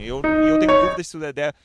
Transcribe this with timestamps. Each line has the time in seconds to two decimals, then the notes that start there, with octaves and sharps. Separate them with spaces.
0.24 D#4
0.68 C#5